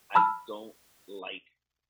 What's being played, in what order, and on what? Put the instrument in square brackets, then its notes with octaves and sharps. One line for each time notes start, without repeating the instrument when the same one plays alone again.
[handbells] A5 B5 E6 F6